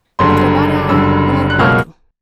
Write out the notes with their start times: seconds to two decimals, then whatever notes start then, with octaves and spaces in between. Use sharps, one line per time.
0.19 F#1 F#2 D3 G3 C6
0.89 F#1 F#2 D3 G3 E6
1.50 F#6
1.59 C#2 B2 F#3 A#3 F6